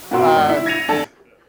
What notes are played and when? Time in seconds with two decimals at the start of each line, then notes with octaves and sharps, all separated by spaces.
0.11 F2 B2 F#4 A#4 C6 E6
0.36 G#1
0.49 E4
0.66 G#6 A#6 C#7 D#7 F7
0.88 D4 A4 A5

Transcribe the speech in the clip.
uh,